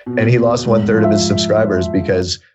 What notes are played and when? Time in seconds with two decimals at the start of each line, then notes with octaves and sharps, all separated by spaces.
0.06 B2
0.36 E2
0.66 G#2
0.94 F3
1.04 E5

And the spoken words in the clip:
and he lost one third of his subscribers because